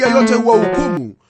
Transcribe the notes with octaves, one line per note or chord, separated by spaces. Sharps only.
A#3
A3
F3
F#3
F3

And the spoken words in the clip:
ya yote huwahukumu